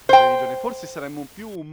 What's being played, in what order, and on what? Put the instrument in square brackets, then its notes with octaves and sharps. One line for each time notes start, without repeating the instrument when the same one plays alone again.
[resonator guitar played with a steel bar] C5 G5